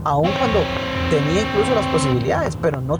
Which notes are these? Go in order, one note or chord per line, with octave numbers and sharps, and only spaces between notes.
C4 C#5